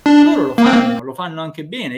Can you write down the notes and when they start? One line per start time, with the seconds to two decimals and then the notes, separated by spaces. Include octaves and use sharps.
0.06 D4
0.58 A#3
0.66 C4
0.74 A#3